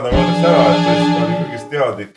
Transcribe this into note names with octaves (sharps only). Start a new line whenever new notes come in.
E3 F3 D4 G#4